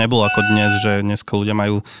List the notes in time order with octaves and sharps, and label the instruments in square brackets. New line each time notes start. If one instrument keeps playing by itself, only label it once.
[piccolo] F#5 [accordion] F#6 [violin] E7